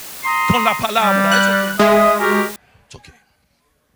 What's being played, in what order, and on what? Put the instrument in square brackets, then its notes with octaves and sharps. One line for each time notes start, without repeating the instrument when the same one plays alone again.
[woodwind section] A#5 C6 D#6
G3
[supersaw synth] F#6
[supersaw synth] G#3 [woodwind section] E5 D#6
[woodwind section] F#4 G4 A#4